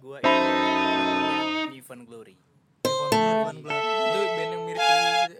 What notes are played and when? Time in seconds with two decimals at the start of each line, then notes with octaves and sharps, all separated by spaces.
0.24 F#2 D#4 A4 C5 E5 B5
2.85 C5
3.12 A3
3.70 A4 E5
4.79 F5 G#5